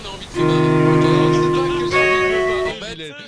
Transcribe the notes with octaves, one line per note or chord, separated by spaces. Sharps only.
C3 D#3 F4
F#4 C#5 D#5
E5